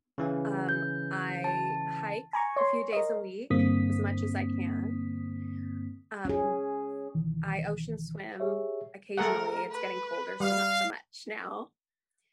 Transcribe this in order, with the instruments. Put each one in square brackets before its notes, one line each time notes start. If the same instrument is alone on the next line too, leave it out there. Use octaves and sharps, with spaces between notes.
[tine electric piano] C#3 E3 C#4
[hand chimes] G6
A5
[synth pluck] G#5 A#5 C#6
C#5 C6
A#4 D#5
[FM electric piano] G2 D3 A#3 C4 D#6 B6
[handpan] C#4 G#4
[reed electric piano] C#2 B2 D#3 E3
G4 G#4 C#5 E5
[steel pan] A3 G#4 F#5 [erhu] A#4
[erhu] B4
[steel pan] G3 [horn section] F5